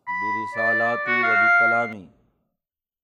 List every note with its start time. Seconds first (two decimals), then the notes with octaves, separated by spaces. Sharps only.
0.07 B5
0.55 D5
1.07 F#4
1.23 F5